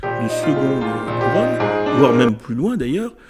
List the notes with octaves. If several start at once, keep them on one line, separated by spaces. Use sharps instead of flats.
A#1 G4
D#4
F4
G#3
A#2 F4
A#1
G4
D#4
G#2 G#4
D4
A#4
A#3